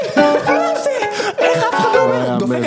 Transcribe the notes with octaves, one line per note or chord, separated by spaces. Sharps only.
D4 G4 D5
A#3 D4 G#5
G#4
E4 B4 D5 E5
F#3 A3 C#4
B3 C5